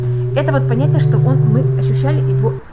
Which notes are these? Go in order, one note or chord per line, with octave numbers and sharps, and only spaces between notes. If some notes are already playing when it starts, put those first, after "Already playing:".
Already playing: B2
C3
B2 D3
C3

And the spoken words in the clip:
Это вот понятие, что он, мы ощущали его,